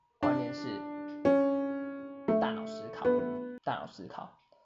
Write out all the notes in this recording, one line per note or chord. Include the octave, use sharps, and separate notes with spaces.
D4
C#4
A3
B3
B3